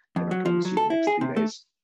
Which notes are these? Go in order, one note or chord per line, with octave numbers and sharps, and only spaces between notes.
F2
F#3
F3
F#3
A4
E4
G#4
C3
A3